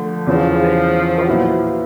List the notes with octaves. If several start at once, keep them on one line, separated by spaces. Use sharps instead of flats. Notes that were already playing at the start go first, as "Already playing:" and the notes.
Already playing: D3 F3 A3
E2 C#3 E3 F3
A#2 F#3 B3 E4